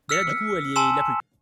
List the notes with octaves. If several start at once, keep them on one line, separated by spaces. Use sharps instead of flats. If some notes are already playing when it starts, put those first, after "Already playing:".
E6 F6 B6 C#7
G#5 A5 C6 E6 E7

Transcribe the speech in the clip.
Mais là, du coup, elle il a plus.